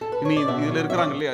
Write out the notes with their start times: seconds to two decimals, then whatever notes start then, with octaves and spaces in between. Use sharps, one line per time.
0.01 A4
0.12 B4
0.25 C#5
0.36 D5
0.48 B2 E5
0.69 F#3
0.90 C#4 E5
0.97 D5